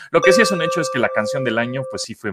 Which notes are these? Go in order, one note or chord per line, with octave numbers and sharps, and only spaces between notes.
C5 D6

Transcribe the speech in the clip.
Lo que sí es un hecho es que la canción del año, pues sí fue